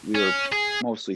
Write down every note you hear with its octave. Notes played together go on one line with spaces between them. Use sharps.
C#4
G#4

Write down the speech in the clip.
we were mostly